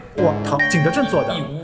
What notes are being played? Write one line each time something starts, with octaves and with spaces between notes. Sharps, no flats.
G#2 D3 D4 E4
A3 C#5 G5 A#6